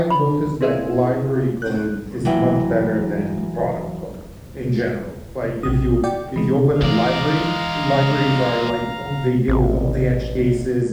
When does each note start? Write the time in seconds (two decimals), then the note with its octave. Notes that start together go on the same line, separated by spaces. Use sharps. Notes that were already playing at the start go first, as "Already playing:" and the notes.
0.11 B5
0.61 C4 E4 G#4 E5 F5
1.62 F#6 G6
2.25 E3 F#3 G5
5.63 A#1 C3 D#6
6.04 F#4 D5 G5
6.36 E3 G#3
6.82 E3 G#3 D5 F5 A#5
9.48 A1